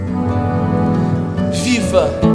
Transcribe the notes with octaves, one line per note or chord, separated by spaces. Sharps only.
F#1 G#2 E3 G#3 B3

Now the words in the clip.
Viva